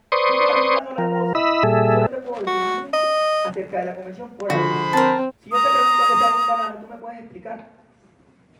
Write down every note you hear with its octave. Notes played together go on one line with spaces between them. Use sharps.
B4 C5 D5 C6 C#6 D#6
F3 A#4
E4 D#5 B5 E6
A#2 G3 G#4 A4 E5
F#4
D#5
D3 F3 G#3 F#4 C5 B5
C4 A#4 A5
A#5 D#6